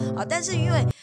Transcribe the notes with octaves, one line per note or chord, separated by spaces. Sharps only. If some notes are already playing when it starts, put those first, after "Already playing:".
Already playing: A2 C3
G2 B2